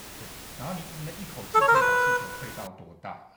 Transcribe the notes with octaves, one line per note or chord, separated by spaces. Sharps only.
A4
C#5
A#4
C5
B4